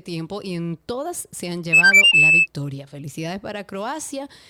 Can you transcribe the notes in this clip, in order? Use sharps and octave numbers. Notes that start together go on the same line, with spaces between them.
E7
G6
D7
F7
E7